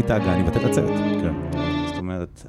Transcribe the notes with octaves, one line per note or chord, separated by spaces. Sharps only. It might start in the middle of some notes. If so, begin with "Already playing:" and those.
Already playing: A#2 G3 A#3
C#4
G#2 D#3 G#3 C#4
D4
E2 C#3 F3
D4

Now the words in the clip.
את ההגעה, אני אבטל את הצוות. כן. זאת אומרת,